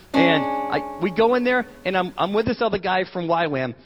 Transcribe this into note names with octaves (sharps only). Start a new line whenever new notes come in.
G#3 C#4 D4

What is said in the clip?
And I, we go in there, and I'm, I'm with this other guy from YWAM,